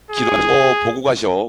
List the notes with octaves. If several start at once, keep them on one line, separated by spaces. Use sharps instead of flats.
G#4